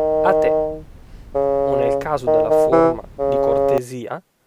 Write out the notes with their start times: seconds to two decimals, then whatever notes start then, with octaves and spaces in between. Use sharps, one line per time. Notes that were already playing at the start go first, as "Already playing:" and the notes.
Already playing: D#3
1.35 C#3
2.27 D#3
2.50 D#3
2.72 E3
3.19 C#3